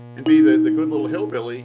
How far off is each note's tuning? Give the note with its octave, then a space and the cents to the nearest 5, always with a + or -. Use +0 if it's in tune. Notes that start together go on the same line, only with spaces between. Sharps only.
D#4 +20